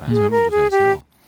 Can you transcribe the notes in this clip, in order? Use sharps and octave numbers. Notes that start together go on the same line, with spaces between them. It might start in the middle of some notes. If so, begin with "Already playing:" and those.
G#4
A#4
G#4
G4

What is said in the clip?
라는 음. 설문 조사였어요.